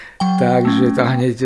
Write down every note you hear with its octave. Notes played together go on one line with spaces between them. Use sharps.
F#3 G5
A3 C#4